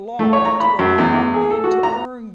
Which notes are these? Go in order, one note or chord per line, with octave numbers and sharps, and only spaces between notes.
A3
C#5
A#5
B5
F#2
E2
E2
G#4
A4
F#4
A#5